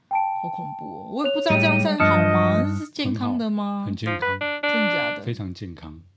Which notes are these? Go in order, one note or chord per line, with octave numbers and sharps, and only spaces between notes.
G5 A5 D7
C#5 F7
A2 G3 G#3 G4 D#7
G2 F3 D4 D#5 A5 D#6 F6 C#7
F3
B4
D4
D4